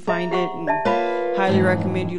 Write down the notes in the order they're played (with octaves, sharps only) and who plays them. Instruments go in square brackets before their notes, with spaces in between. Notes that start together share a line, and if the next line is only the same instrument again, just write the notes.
[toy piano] G#4 E5 [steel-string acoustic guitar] A#5
[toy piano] G4 F#5 C#6
D5 E5 A5
[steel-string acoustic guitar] A#3 F4 B4 [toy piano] C#5 F5 B5
[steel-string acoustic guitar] F2 G#2 E3